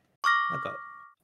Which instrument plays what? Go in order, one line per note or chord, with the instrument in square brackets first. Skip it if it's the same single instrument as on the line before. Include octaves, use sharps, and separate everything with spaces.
[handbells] C#6 D6 F6 A#6